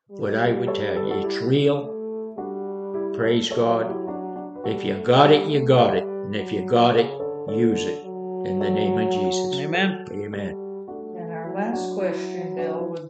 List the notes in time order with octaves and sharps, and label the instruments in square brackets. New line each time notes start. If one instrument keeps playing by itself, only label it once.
[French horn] G3
[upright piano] A4 C#5
A4
B4
F#4 A4
E4 G4
[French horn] A3
[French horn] G3 [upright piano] D4 F#4
[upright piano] E4 G4
A4 C#5
[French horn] F#3 [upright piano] A4 C#5
[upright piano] A4 C#5
E4 G4
D4 F#4
D4 F#4
B4
[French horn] G3 [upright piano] F#4 A4
[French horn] A3
G3
A3
[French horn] G3 [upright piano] B4 D5
[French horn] F#3
[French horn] C#3 [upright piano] A4 C#5
[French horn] D3 [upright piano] A4 C#5
[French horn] D3 [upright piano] A4 C#5
[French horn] F#3
[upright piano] A4 C#5
F#4 A4
[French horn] G3
[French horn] A3 [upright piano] D4 F#4
[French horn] F#3 [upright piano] E4
[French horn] F#3 [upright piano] D4 F#4
[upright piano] E4
D4 F#4
E4